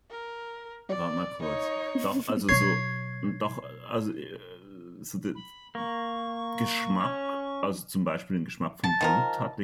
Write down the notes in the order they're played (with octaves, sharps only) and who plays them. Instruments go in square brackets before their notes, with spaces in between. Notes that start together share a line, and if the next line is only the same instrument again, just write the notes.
[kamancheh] A#4
D5
D#4 C#5
[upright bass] B2 F#3 [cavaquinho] C#5 [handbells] G#6 C7
[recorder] B5
[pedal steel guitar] A#3 [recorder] C#6
[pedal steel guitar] C#4
[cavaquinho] A5
[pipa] D#3 F3 A#4